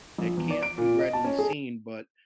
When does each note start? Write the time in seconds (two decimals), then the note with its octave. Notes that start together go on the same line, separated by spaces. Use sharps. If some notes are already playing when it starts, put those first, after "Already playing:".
0.18 A#1
0.37 E2
0.50 D5
0.63 D7
0.78 A#2
0.99 D#5
1.13 A5
1.24 C#4
1.39 G#4